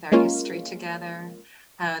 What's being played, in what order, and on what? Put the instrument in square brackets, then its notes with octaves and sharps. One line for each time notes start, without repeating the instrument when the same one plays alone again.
[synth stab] G#3 A#3 C#4 F4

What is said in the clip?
their history together, how